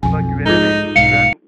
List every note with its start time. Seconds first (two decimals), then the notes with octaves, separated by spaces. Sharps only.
0.03 B1 F2 G#5
0.46 G#2 D#4 F4 G#4 A4
0.96 B1 G#2 F5 C#7